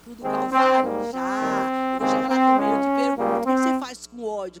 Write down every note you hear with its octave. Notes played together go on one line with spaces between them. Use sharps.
D#2 D#3 G#3 C4
C4
G#2 G3 A#3
C4
D#2 D#3 G3
D#2 C#3 G#3 C4
C4
C#2 C#3 G#3 C#4
C#2 C#3 G3 A#3
C4